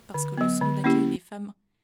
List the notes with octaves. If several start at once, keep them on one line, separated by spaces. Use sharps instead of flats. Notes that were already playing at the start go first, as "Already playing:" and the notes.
D3
F#3 B3
D3
A#3 C#4 E4 G4